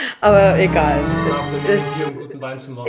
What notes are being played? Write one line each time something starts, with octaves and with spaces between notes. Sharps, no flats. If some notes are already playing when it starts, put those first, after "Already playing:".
D#2 A#2 E3 C#4
C2 D3 D#4 A4
F#1 E3 C6 A#6
D3 G#4